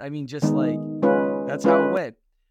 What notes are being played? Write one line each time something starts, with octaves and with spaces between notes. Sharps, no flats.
D#3 G#3 B3 D#4
G#3 C#4 F4 B4
G#3 C#4 F4 B4